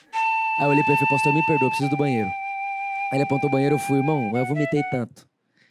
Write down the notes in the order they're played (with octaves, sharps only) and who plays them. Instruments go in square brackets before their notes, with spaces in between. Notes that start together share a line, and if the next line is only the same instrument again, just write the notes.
[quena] A5
G5
F#5
E5
F#5